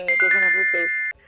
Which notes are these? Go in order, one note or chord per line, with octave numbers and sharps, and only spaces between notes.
C7
F#6
A6
A6